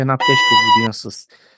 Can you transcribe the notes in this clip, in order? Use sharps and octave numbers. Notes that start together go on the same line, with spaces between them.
B5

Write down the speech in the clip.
една тежка година с